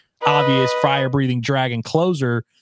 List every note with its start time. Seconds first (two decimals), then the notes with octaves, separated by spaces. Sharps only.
0.22 B4 D#5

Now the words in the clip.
obvious fire breathing dragon closer.